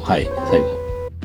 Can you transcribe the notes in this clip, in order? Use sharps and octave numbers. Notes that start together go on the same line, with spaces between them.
C#5
C5
C4
C5
B4